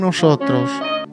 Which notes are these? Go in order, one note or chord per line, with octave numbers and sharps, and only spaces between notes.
F3
C#4
D#5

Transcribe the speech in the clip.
nosotros